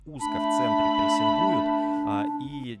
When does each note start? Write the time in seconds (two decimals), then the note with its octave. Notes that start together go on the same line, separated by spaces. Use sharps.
0.21 A3 D4 B5